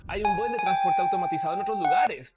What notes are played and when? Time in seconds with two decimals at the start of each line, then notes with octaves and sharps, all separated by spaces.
0.25 G#5
0.59 G#5
0.66 G5
1.85 F#5